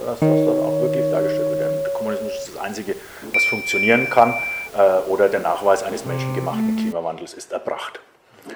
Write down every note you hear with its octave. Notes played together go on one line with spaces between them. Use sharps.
D#3 C#5
D7
C3
A3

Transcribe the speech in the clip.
dass, das auch wirklich dargestellt wird. Der Kommunismus ist das Einzige, was funktionieren kann, äh, oder der Nachweis eines menschengemachten Klimawandels ist erbracht.